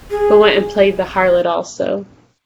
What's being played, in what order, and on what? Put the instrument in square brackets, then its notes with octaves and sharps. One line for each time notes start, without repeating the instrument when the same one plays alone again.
[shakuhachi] G#4